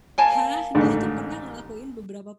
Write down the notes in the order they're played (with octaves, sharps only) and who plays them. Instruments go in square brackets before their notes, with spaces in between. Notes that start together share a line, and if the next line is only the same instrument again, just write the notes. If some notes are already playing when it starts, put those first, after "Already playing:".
[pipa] A#3 G#5 A5
[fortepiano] A1 G#2 D3